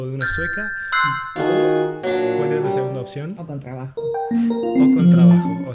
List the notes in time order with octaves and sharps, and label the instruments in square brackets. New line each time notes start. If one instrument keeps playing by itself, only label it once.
[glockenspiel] F6 G6 A6
C6 E6 F#6 G6 C7
[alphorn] D#3 [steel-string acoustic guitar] F4 F#4 G#4
[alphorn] A#2 [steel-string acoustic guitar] F#3 D4
[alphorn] G3
[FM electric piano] A#4
G5
A#3
A#4
F4
C4
F3
F3
A5
C#4